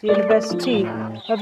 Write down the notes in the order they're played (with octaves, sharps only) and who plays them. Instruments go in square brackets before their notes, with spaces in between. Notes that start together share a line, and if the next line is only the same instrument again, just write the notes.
[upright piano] A3 D5
A3
F3
A2
A2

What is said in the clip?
the University of